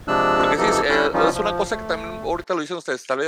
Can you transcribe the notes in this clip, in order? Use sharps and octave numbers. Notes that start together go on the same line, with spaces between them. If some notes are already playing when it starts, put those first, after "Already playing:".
C3 F3 G#3 D4 E6 F#6
C3 E3 F3 D#4 A4
G3 C#4 E4 F#6 G6
E3 F3 G3 C#4 D#4 F4
F3
A3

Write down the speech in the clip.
Porque sí, es, eh, es una cosa que también ahorita lo dicen ustedes, tal vez